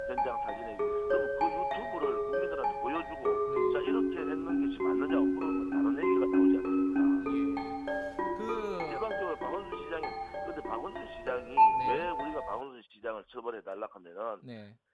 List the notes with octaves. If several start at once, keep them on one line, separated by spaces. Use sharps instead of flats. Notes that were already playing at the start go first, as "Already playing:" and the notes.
Already playing: C#5
G#5
E5
G#4
C#5
G#5
E5
G#4
C#5
G#5
E5
G#4
F#4
C#4
A#4
C#4
F#4
C#4
A#4
C#4
F#4
C#4
A#4
C#4
A4
G5
D5
F4
A4
G5
D5
F4
A4
G5
D5
F4
E5
B4
A5
B4
E5